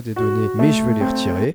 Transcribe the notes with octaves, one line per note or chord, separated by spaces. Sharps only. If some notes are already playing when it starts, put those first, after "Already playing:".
F#4
A3
C4